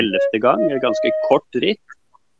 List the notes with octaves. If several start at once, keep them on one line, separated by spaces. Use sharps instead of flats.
C#5
D#5
E5
D#5